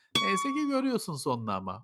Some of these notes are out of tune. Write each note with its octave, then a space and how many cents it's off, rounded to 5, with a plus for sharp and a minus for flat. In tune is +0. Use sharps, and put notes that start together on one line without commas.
C#6 +25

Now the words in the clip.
Neyse ki görüyorsun sonunu ama.